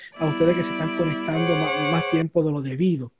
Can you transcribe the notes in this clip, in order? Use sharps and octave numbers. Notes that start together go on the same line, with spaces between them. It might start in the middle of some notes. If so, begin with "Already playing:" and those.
G3 B3 E4 D5
G#4 C5 C#5 F#5 D6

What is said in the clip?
a ustedes que se están conectando más, tiempo de lo debido.